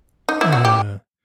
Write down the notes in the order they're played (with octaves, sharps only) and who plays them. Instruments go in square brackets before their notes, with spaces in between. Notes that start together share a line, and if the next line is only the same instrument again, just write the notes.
[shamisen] D#4
E4
F#4
G4